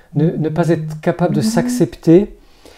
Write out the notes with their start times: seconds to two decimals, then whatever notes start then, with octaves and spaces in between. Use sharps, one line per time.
0.13 E3
0.35 D#3
1.19 E3
1.30 G#3
1.41 A3
1.52 A#3
1.62 B3